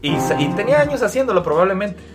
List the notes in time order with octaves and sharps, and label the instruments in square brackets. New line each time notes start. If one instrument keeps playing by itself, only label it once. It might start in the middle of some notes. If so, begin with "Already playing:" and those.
[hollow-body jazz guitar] C3 [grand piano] F3 C4 D#4 G4
[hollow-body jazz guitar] D#3
C3
D3
F3
D#3
D3